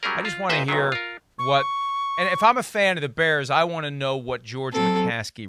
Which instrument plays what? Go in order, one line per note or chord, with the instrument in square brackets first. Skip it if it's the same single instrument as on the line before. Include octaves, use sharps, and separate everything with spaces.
[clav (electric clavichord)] F#3 G3 C#4 G#4 A#4
F4
G1 A#2 B4 C5 D#5 E5
B1 A#2 D#3 F#3
F4 A#4
[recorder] C#6
[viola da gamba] F#3 C4 [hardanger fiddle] A4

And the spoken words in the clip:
i just want to hear what and if i'm a fan of the bears i want to know what george mccaskey